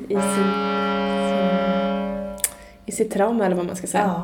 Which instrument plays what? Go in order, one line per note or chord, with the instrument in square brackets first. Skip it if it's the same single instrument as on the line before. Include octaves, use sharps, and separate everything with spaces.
[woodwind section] C#3 G3